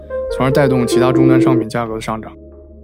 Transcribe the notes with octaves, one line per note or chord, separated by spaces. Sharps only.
C5
A#4
A4
G4
F4
E4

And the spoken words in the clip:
从而带动其他终端商品价格的上涨。